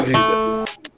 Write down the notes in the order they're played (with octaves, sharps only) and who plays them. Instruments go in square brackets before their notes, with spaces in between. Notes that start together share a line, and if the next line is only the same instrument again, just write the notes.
[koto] A3